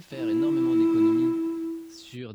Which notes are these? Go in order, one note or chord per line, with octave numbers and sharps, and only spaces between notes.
E4